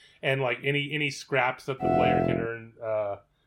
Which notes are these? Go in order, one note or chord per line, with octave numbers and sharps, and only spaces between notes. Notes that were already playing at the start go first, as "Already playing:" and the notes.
F1 D2 C4 F4 E5 F#5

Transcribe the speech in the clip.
And like any any scraps that the player can earn uh,